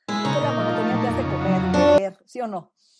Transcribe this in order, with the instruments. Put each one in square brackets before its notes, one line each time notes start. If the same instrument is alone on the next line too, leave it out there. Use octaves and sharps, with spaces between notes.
[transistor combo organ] G#3 [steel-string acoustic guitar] E4
[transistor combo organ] C#3 [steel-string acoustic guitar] D#4
[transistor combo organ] A#2
F3
A3
A#2
F2
C#3
F#3
F2
[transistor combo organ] C#4 [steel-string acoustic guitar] D4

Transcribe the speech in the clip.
Es que la monotonía te hace comer, beber, ¿sí o no?